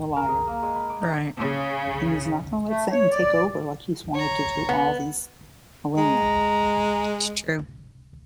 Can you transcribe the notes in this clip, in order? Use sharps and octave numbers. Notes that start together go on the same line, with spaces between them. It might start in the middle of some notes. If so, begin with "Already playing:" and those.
A#4
G#4
A#3
G#3
B5
D6
D#4
C#3
A3
C#5
D5
C#5 A#5
B3
G#3 A#5